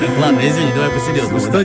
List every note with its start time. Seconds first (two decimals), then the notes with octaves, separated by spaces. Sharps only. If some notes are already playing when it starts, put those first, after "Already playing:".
Already playing: B3 F4
0.08 C4
0.35 A3
0.62 B2
0.88 F4
1.15 C4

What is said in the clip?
Ладно, извини, давай по-серьезному. Что да.